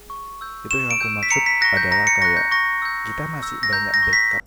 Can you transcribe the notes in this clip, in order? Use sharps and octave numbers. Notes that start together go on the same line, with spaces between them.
C#6
E6 G6
C#6 E7
D7
E6 G6
B6
A#5 C#7
B6
C#6 F#6 A#6
G6
A#5 A#6
C#7
C#6 F#6 A#6
G6
C#6 A#6
E6 G6
C#6
E6 G6
A#6
A#5 G6
A#6
C#6 G6
B6